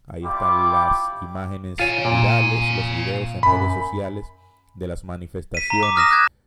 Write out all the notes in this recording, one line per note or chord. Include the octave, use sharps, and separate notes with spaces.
G3 E4 F4 G4 D6
F4 C#5 F5 G#5
A#2
F#2 B5
B6 D#7
A#5
D6
D#6 F6 A#6 E7
F#6 G#6